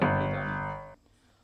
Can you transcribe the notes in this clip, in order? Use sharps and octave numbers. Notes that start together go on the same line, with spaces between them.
G1